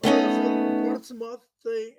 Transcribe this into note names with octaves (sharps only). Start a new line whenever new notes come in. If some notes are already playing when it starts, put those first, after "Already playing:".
A3 B3 C#4 D#4